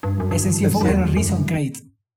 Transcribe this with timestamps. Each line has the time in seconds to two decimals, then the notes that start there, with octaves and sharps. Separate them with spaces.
0.03 G2 G3
0.18 F#2 F#3
0.31 G2 E3
0.46 D3
0.60 D3
0.74 F#3
0.81 F#2
0.88 E2 A3
1.03 A3
1.16 F#2 G3
1.31 D3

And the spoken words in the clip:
Es el CFO de Reason Crate,